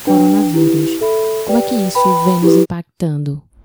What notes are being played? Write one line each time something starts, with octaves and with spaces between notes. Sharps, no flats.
D4 B4 G5
E4 G4 B4
A4 E5 B5
G4 B4 D5 G5
B4 G5 B5
E4 G4 B4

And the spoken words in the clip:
coronavírus. Como é que isso vem nos impactando?